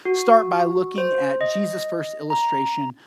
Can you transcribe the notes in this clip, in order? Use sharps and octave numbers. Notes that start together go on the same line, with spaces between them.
F#4
C5
D#5
A#5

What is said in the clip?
start by looking at Jesus' first illustration